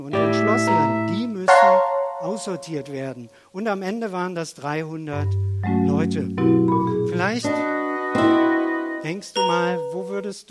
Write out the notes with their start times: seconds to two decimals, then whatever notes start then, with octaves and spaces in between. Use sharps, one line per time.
0.13 A2 G4 D5 E5
0.67 B4 A#5
1.48 C#5 F5 F#5 A5 A#5 C6
5.13 G2
5.64 F#3 G#3 A3 C#4 F#4
6.38 B2 F#3 C4 E4 F#4 G4
6.68 A#2 B5
6.87 G#4
7.44 D4 F#4 B4 D#5
8.15 C4 E4
9.36 B4 A#5